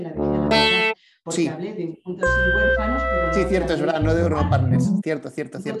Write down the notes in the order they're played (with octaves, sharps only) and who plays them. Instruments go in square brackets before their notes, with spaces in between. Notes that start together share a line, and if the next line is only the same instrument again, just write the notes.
[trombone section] D2
[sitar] A3
[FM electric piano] B1 C5 [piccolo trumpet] G6
[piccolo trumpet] E5
[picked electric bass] G#1
F#2
E1 F2
D#1 G2 C3
C3 F3 G#3 B3
F3 F#3 G#3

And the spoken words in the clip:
la dejé a la mitad, porque hablé de un punto sin huérfanos, pero no. Sí, cierto, es verdad, no de Europartners. Cierto, cierto, cierto.